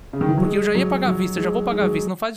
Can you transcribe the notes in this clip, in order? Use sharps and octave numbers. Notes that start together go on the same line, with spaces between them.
C#3
D#3
E3
F#3
G#3
F#3
F#3
G#3
G#3
F#3